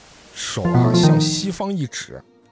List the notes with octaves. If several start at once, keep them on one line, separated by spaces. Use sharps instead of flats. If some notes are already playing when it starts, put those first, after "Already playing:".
F3
B2
A2
F3
D#3